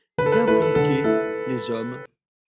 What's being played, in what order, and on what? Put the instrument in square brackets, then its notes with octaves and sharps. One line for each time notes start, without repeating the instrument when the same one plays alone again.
[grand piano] D3 [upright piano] B4
[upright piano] A4
B4
[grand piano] A3 E4 [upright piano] B4
[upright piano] A4
[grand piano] D3 [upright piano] A4
[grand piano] A3 E4 [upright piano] A4